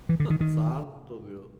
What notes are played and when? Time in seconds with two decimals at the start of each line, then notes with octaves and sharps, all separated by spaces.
0.09 E3
0.20 D3
0.30 D#3
0.41 D#3